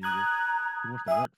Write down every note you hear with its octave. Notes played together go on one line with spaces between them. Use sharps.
A#5 D#6 F#6 G#6
E5 G#5 D#6